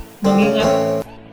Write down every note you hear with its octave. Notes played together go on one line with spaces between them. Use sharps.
D3 C4
C#3
A2 E3 C4 C#4